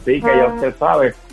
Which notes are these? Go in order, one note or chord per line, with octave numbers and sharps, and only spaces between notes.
A#3